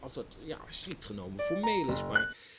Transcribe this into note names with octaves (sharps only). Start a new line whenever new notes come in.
D5
A#5
F#1
F#6